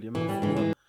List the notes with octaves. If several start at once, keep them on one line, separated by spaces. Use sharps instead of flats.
E3
G3
E3 G#3
E3 G#3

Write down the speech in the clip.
Die haben ja auch früher